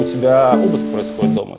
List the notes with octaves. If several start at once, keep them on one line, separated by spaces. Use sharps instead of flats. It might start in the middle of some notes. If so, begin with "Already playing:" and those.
Already playing: C4 F4 A4 D5
A3 D4 A4 D5
D#3 A3